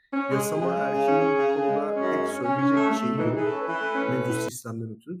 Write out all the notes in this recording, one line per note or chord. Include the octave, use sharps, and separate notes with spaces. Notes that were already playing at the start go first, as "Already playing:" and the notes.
C#4 C#5
G#3
G#4
G#3
G#4
C#3
G#3
C#3
C#4
C#4
C#3
C#3
G#3
G#3
F#2 C#4
G#3
C#4
C#4
C#4
A3
A3
A2
E3 D#4
E3 G#4
C#4 A4
B4
E3
A3
C#4
A2
A2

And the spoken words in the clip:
Yasama erkinin bu konuda pek söyleyecek bir şeyi yok mevcut sistemden ötürü.